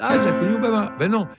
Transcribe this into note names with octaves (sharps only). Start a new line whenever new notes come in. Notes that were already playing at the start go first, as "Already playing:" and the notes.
A2 A3 C4